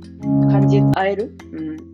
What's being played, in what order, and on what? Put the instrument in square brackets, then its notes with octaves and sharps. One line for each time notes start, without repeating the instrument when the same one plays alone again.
[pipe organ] C#3 G#3 C#4